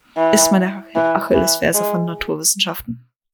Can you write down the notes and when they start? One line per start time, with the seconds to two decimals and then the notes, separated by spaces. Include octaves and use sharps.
0.17 E3
0.95 E3
1.34 E3
1.74 G#3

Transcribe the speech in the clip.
ist meine Ach- Achillesferse von Naturwissenschaften.